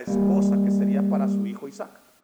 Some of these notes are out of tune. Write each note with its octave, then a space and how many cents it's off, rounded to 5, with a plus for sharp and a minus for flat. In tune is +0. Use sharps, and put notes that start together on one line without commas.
G3 +20 A#3 +0